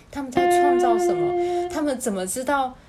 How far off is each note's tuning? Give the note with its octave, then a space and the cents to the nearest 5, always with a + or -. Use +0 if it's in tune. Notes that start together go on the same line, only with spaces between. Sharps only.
F4 +15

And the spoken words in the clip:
他们在创造什么？他们怎么知道？